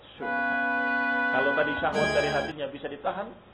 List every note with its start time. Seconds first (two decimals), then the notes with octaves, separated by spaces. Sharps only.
0.21 B3 C#4 B4 F5
1.92 D2 F4 G#4 D#5 G5 G#6